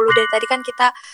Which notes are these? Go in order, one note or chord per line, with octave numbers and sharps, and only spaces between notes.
C6 D6 F#6 A#6 C7 F#7